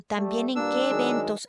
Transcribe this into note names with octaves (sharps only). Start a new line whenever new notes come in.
G3 A3
G2 A#2 D4 E6
D#3 F#3 G#3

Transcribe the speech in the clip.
también en qué eventos